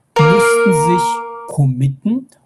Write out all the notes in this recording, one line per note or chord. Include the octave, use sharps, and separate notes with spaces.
A#3 A#4